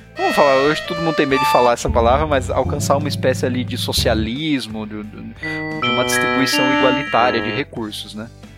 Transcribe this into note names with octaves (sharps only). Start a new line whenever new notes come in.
D#5 E5
D5
A5 D6
A#1 D#2 G#2 A3
C2 F#2
F2 D#3 F3 C#4
G#2 C3 E3 F#3
D2 G2 C#3 G3
D#3 B6
B2 E6 D7 G7
G#6 A#6
D4 F7
G#2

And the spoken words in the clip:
Vamos falar, hoje todo mundo tem medo de falar essa palavra, mas alcançar uma espécie ali de socialismo, de, de uma distribuição igualitária de recursos, né?